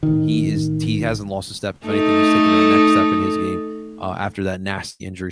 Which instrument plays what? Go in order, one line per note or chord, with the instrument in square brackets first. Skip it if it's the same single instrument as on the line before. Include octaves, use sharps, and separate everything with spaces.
[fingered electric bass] A1 D#3
[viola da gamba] A3 D#4 A4